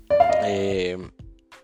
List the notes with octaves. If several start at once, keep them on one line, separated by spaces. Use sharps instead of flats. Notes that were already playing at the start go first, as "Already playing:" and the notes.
D5
F5
D#5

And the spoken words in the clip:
eh,